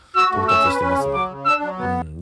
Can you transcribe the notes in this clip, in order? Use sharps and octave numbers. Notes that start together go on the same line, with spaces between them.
F#4 E6
A3
C#4 E6
B4
C#4
C#3
F#3 D6
C#3
D4 E6
F#3
B3